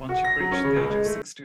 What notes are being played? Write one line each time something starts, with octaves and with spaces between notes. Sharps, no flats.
F#4
A#6
F#3
C#4
C#3
C#2
G#3
A3